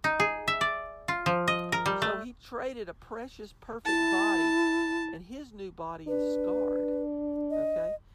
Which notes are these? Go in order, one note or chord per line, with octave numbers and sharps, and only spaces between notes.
D#4
G#4
E5
D5
F4
F3
D#5
A#4
G3
A3
E4 A5
D4 B4
D#5